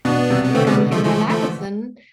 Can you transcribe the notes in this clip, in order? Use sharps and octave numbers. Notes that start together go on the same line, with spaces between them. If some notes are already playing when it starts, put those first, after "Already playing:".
B2 B3 D4
C3
B3
D3 A3 C4
G3 B3
F3 A3
E3 F3 A3
F3 A3